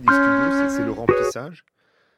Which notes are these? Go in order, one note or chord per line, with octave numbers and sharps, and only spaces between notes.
C#4 C6 F6 G6
F#4 G#4 B4 C#5